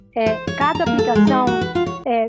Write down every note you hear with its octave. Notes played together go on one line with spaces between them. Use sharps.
C5
C#5
A5
A#5
A#3
A4
G#3
D#4
F#4
B4
F4
C#5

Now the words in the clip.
é, cada aplicação é,